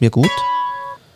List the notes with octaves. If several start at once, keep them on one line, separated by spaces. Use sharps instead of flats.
C#5 B5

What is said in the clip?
mir gut?